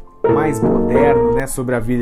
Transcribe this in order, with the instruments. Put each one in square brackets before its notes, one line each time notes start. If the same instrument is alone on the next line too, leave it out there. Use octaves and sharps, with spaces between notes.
[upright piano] A#4
[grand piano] A2 [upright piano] A4
[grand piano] F#3 A#3 D#4 G#4
[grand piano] B1 [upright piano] A#4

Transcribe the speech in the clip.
mais moderno né, sobre a vida.